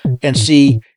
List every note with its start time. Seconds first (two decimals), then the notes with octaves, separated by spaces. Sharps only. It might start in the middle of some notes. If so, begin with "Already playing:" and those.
0.05 B2
0.35 G#2
0.68 A2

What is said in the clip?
and see